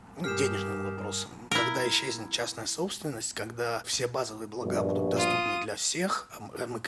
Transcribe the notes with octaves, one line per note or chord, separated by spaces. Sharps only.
G2 G4 A#4 G#5 D#6 F6 C7 E7
E4 A#4
A#1 G2 B2
F4 D#6